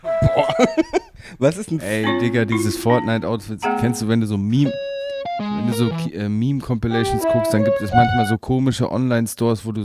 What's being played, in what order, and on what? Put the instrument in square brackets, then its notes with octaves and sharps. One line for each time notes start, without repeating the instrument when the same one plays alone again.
[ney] E5
[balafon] C4 D4 F4 C#5
E4 F4
D4
A3 B3 G#4 F#5 A#5
[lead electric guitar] C#5
F5
G#3
A#4
E3
[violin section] G4
E4
C#5
F#5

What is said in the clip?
Boah. Was ist ein Ey, Digga, dieses Fortnite-Outfit, kennst du, wenn du so Meme, wenn du so äh, Meme-Compilations guckst, dann gibt es manchmal so komische Online-Stores, wo du